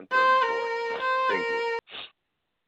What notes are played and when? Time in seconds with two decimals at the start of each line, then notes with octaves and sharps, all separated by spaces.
0.12 C5
0.42 A#4
1.01 C5
1.30 A#4